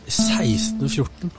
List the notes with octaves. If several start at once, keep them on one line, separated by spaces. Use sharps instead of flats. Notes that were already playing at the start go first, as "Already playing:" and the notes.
A3